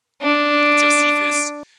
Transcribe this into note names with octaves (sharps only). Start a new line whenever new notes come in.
D4